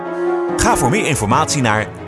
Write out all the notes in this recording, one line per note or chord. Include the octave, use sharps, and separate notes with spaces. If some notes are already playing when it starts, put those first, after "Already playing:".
Already playing: F3
F4
F3 D#4
F3
D4